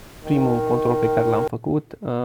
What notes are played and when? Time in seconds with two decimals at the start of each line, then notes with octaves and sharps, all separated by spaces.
0.24 D#3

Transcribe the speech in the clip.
primul control pe care l-am făcut, uh,